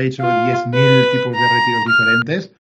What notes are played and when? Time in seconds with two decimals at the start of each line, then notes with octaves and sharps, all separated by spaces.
0.20 F4
0.74 B4
1.35 A#5
1.89 F6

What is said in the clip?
hecho 10.000 tipos de retiros diferentes,